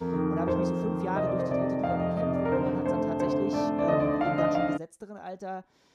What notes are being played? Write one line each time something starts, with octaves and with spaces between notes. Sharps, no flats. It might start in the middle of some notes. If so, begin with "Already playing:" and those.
Already playing: F2 A#4
D#3
F2 C5
D#3
C3 D#5
D5
C5
C3 D5
F2 F5
D#5
C3 D#5
D5
A#4
D3 C5
A3 C5
D3 C5
A3 D5
D5
D3 D#5
D5
D#5
D3 F5
D#5
D3 F5